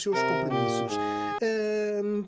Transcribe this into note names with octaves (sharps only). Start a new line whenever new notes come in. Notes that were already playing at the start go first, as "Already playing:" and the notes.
C3 A#4
A#2 G4
G#2 G#4